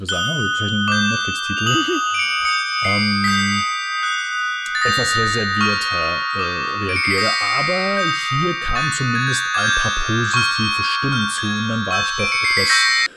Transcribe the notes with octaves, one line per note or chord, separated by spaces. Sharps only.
D#6 F#6 G7
D6 G6
F7
D#6 F#6 F#7
F7
D7
C#7
D#6 G6 C#7
C7
D#6 G6 B6
D#6 F#6
A6
D#6 G6 A#6
C#6 F6
D6 G6
D7
C#7
C7
B6
D#6 G6 A#6
D#6 G6
C#6 F#6 A6
G#6
G6
G#6
D6 F6 G#6
G6
G#6
C#6 F6
C#6 F6 G6
G#6
C#6 E6 G6
D7
C#7
C7
B6
C#6 E6 G6 A#6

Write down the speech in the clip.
wir sagen, oh, wir besprechen einen neuen Netflix-Titel. ähm, etwas reservierter äh, reagiere. Aber hier kamen zumindest ein paar positive Stimmen zu und dann war ich doch etwas